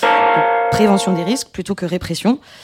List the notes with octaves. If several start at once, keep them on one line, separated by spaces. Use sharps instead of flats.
A#4 C5 C#5 F5 A5 A#5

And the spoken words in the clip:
Donc prévention des risques plutôt que répression.